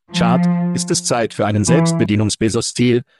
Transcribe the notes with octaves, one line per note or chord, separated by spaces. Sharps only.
F3
E3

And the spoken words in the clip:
Chart, ist es Zeit für einen Selbstbedienungs-Bezos-Stil,